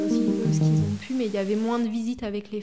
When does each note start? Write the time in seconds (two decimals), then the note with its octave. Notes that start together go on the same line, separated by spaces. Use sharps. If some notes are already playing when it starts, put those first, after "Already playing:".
Already playing: D#4
0.11 A#3
0.28 G3
0.45 D#3
0.61 D#3
0.78 G2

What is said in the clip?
aussi eux ce qu'ils ont pu, mais il y avait moins de visites avec les